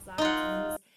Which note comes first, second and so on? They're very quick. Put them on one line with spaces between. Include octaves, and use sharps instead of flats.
D#4 F4 F#5